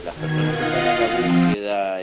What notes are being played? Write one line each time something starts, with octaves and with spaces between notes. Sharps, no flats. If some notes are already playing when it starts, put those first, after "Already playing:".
B2 D#3 G#6
F4 D#5 F5 F#5
F3 C4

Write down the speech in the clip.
las personas que están en la búsqueda